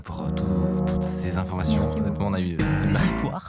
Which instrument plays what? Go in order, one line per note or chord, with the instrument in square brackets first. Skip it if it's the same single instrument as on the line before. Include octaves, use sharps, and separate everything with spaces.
[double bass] D#2 F#3
D#2
[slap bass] G1 F#2 D#3
A1 G3